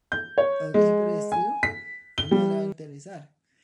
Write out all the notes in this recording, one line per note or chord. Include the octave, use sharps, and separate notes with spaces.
G6
C#5
G#3
G#5
B6
G7
G3